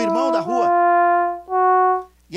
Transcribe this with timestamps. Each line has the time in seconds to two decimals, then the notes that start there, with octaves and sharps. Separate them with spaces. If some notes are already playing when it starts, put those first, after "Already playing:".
Already playing: E4
0.45 F4
1.50 F#4